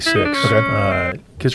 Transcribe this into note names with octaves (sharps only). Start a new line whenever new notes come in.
E4
D#4
D4
C#4
C4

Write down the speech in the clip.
six. Okay, because